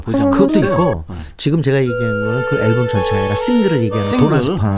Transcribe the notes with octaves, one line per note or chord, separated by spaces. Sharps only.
C#4
D#4
C#5
B4 F6
A4
C#5 G#5
A#4
G#3 D#4 D5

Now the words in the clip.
보장 그것도 없어요. 있고 네. 지금 제가 얘기한 거는 그 앨범 전체가 아니라 싱글을 얘기하는 싱글? 도나스판.